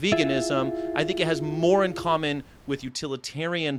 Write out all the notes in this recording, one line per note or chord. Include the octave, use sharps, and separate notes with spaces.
E4 F4 G#4 E5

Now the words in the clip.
veganism. I think it has more in common with utilitarian